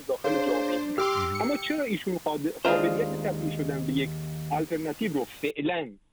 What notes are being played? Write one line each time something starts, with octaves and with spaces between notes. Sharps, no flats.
D4 G#4 C5 C#5 F5
G4 G5 C6 D6 E6 F6
C#7
D#2 G#3 D4 F4 C5